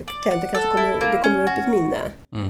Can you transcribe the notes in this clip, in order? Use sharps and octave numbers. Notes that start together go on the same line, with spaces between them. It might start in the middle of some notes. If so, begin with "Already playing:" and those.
D5
F#5
A4
E4
A#3
C#4
F#4